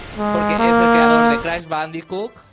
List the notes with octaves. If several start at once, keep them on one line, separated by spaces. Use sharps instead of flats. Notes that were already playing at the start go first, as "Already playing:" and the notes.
G#3
A#3